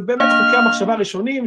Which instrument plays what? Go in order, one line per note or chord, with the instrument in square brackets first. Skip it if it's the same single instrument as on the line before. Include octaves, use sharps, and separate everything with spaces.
[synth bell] A#3 D4 F5 [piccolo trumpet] F6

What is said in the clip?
באמת חוקי המחשבה הראשונים,